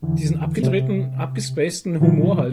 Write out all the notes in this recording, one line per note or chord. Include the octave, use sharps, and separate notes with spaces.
E2 D3 E3
C3
A#2 D3 E3 F#3 F4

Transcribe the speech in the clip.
diesen abgedrehten, abgespaceden Humor halt.